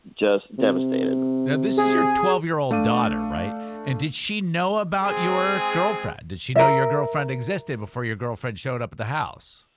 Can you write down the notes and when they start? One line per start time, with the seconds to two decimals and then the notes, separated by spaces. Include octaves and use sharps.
0.58 C3
1.77 G#4
2.71 A3 D4 F5 D6 D#7
5.03 G#3 C4 G#4
6.56 A#4 E5